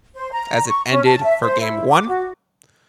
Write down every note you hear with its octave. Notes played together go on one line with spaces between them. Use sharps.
C5
A#5
C#6
C#4
A5
E5
C5
E4
D6
F#4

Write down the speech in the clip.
as it ended for game one.